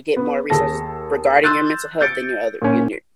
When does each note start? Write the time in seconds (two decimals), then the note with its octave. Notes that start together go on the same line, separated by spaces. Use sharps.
0.16 B3
0.50 D#2 G#4 A4 A5 A#6
1.44 C6 E6 F#6 G6 A6
2.01 G6 A6 C#7 D7
2.62 A#2 C#4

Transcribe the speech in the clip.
get more resources regarding your mental health than your other your